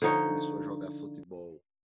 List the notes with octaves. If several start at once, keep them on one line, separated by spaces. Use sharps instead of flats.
D3 F3 D#4 C#5